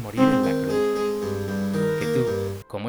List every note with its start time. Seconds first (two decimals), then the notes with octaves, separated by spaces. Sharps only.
0.17 G#2 C4
0.44 D#3
0.70 G#3 G#4
0.96 G#3
1.22 G2
1.48 G2
1.74 D#3 A#4
2.01 A#3
2.27 G2